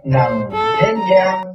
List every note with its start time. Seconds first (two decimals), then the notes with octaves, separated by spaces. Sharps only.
0.13 C5
0.52 A4
0.96 A#5